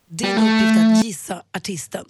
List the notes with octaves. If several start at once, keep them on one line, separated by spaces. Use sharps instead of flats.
G3
A3